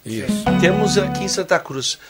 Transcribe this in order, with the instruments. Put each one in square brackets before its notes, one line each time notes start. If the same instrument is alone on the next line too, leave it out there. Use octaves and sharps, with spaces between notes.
[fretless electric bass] G#3
[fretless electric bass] D2 F#3 [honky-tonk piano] B3 F#5